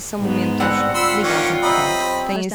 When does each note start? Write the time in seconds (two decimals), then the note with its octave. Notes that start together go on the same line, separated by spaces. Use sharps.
0.20 G#2 B3
0.60 D3 G3 C4 F#5
0.94 F4 B5 C6 E6
1.23 D#3 A#3 C#4
1.62 C3 F#3 D#5 B5
2.01 C5